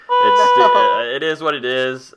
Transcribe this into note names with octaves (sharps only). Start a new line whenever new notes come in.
B4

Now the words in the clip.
it's No. it is what it is.